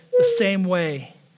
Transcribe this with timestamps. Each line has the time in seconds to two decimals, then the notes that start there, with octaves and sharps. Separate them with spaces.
0.13 B4
0.27 A#4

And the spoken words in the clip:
the same way